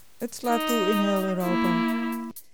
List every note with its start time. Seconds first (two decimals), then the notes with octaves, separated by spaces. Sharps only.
0.47 D#4
1.42 A#3 E4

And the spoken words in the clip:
Het slaat toe in heel Europa.